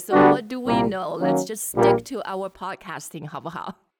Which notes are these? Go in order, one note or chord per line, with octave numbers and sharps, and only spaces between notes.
D3 G3 B3 D4 F#4
C2 A#2 G3 A#3
D#3 F#3 A#3 C#4
A#1 A#2 G3 A#3